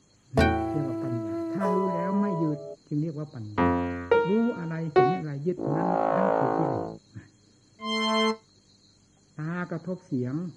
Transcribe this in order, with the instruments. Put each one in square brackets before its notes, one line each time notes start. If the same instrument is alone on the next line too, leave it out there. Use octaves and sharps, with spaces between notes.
[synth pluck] E2 A3 [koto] A2 F#4 G5 [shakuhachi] E4
[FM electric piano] G#4 D5 E5 [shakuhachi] B5
[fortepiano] F2
A#4
F#4
[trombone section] A1
[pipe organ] A3 C6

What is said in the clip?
นี่ เรียกว่าปัญญา ถ้ารู้แล้วไม่ยึดจึงเรียกว่าปัญญารู้อะไรเห็นอะไรยึดนั้นนั่นคือกิเลสตากระทบเสียง